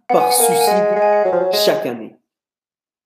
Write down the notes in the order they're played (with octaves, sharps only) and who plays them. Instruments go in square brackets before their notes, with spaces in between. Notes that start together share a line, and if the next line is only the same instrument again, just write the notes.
[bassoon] B3 [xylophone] F#5
[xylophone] G#5
F#5
[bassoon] A#3 [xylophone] G#5
[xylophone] F#5
G#5
[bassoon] G#3 [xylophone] F#5
[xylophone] G#5
[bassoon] G#3 [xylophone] F#5
[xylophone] G#5
F#5
[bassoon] F#3
F3
F#3
G#3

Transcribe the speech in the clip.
par suicide chaque année.